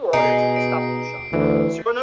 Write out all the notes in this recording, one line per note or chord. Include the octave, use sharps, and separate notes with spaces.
B2 D#4 G#4 C7 D7
D7
D2 E3